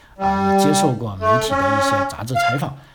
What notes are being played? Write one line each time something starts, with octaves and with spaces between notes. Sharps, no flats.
G3
A3
C#4
F5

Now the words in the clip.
啊，也接受过媒体的一些杂志采访